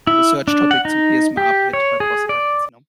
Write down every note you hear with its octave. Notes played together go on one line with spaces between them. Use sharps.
E4
D4
F#5
D#4
G4
C#5
G#4
D5